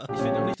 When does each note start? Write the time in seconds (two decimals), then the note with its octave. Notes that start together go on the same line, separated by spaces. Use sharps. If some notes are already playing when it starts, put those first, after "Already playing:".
0.09 A#1 A2 F3 G4
0.19 C#4
0.30 C4
0.35 A3